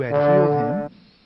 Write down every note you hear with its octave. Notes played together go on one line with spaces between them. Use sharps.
D3